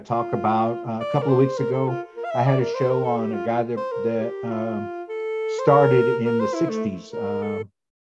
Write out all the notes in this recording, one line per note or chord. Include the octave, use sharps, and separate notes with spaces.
F4
D5
A#4
C5
A#4
A4
F4
A#4
F5
E5
D5
A#4
C5
A#4
A4
G4
F4
F4
C5
A#4
G4
F4
A4
C5
A#4
A#4
C5
E4
A3
A#4
A4